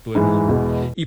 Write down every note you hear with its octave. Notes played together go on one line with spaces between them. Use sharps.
G#2 E3 G#3
E2 B2 G#3